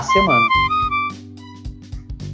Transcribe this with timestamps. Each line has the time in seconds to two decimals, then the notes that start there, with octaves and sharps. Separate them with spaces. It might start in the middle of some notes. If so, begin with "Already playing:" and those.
0.08 C6
0.28 D6
0.49 C6
0.69 D#6
0.90 D6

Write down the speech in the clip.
semana.